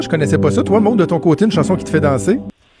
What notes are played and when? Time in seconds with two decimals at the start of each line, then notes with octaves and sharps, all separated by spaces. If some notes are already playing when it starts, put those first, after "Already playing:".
Already playing: A#2 G3 C4
0.22 G2
0.65 D#3 G3 C#4
1.51 G#1 G2 G3 C#4 G4
1.95 G2